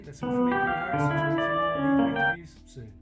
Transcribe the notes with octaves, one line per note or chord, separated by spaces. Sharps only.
B3
G4
F5
D3
E4
D5
C#4
A#3
G5